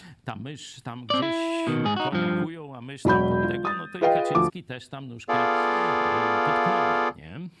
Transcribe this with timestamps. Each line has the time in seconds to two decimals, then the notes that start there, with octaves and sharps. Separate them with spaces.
1.10 C4 D5
1.22 E4
1.67 B2 D#3
1.85 G#2 G#4
1.96 D#4 F#4
2.12 G2 F3
3.05 E1 F#3 B5 G6
3.43 F4
3.65 D#6 A6
4.01 F4 G#4 B4 D#5 F5 G5
4.35 D2 F3 D6
5.29 B3 F4 G#4 A4 D5 F5